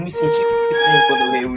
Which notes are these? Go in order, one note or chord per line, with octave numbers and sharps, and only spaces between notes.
A#4
G#5 G#6